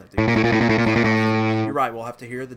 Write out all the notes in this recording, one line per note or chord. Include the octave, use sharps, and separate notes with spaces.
A2
A#2
A2
A#2
A2
A#2
A2
A#2
A2
A#2
A2